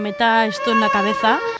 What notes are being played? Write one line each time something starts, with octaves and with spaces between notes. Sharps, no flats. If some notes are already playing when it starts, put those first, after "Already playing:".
Already playing: D5
C#5
A#4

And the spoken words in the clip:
meta esto en la cabeza